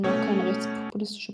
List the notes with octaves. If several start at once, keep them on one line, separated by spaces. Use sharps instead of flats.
B2 A3 C#4 C#5